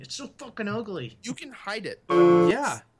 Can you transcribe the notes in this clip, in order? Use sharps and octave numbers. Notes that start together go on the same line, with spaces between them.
D3 F3 F4 C#6